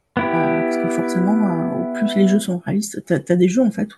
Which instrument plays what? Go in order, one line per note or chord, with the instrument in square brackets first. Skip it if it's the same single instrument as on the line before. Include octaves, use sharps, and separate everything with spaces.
[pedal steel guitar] B3 E4 G4